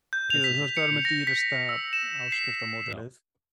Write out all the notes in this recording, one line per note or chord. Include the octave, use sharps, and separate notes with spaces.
G6
F7
B6
C#7
A#6
B6
E6
E7
C7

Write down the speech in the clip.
Jú, þú veist að vera með dýrasta áskriftamódelið.